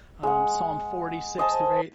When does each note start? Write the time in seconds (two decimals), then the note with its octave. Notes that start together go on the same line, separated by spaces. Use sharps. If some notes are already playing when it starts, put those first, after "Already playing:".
0.23 G#3 F#5
1.38 C5 D#5 G#5 A5